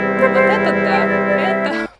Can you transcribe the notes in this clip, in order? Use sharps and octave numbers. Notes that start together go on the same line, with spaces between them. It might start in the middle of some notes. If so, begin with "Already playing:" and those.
Already playing: E2 C3 G3 C4 E4
C5
C5
G5
E5
D5
D5
E5
D3 A3 E4